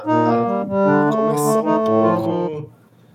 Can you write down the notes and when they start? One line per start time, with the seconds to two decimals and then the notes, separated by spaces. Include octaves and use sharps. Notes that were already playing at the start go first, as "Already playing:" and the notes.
0.06 A#2 D#4
0.26 A#3
0.46 G3
0.66 G3
0.85 D3 D4
1.06 A3
1.25 D3
1.44 A3
1.64 A3 D#4
1.83 A2
2.03 F3 F4
2.22 F3